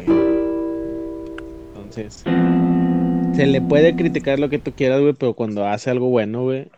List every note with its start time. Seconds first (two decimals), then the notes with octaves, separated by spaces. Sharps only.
0.07 E4 G4 A#4 D5
2.26 E3 F3 G#3 B3 C4